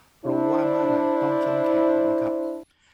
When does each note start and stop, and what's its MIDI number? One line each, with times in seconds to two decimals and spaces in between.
0.25 2.61 62
0.25 2.61 64
0.25 2.61 72